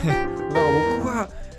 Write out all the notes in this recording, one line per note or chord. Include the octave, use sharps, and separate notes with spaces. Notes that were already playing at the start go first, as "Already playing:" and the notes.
Already playing: C#4
F3 G4
G4
G4
F1 A#4
E3
E2
A3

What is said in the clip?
だから僕は